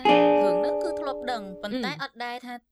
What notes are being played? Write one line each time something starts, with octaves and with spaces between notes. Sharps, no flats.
D4 G#4